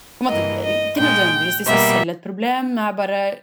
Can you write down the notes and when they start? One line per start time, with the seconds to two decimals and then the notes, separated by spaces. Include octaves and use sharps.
0.28 G2 E3 A#3 D#5
0.63 D#5
0.97 A#2 G#3 G5
1.67 B2 G3 A#3 E5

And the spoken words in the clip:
måte, ikke nødvendigvis i seg selv et problem, jeg er bare